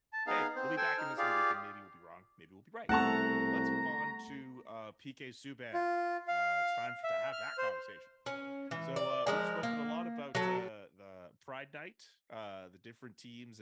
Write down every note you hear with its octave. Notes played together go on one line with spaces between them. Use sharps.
A5
B3 D#4 G#4 F5
C4 C5
A4 C5 G5 G#5 E6
D#4 F6
F4 G4 G#4 D5 F5
C2 A3 B3 A4 F#5 A5 A#5 C#6
F4
F5
E5
F6
C5
C#4
E3
D5
F3 G#3 A#4
A#3
F#3 A4